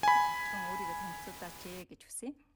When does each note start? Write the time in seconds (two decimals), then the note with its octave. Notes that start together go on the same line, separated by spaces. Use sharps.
0.03 G#5 B5